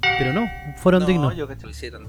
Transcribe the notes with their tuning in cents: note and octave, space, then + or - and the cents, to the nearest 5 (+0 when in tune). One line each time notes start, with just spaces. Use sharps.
G4 -45 F#5 -35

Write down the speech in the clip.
pero no, fueron No, dignos. yo lo hicieron.